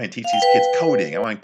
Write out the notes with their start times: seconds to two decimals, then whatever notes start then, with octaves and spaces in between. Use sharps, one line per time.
0.24 F5
0.33 G5
0.42 B4